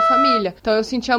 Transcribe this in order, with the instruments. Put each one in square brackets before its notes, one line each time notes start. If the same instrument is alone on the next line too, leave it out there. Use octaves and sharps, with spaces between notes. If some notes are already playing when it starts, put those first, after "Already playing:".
Already playing: [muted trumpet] E5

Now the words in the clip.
família. Então eu sentia